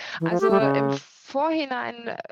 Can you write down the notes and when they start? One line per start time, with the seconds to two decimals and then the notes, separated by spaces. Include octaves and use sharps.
0.20 E3
0.30 F3
0.40 G4
0.51 G3
0.61 C#3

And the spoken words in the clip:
Also im Vorhinein